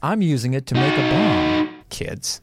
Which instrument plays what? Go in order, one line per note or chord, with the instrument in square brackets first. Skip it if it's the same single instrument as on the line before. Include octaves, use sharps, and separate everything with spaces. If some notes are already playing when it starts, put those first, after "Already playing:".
[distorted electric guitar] D#4 F#4